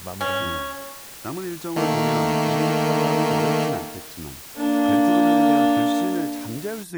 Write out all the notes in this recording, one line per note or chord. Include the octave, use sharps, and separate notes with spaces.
C#4
D#3 A3 A#3
A#3 D4